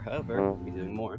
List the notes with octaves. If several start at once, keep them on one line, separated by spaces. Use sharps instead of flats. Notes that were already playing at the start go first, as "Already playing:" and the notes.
G2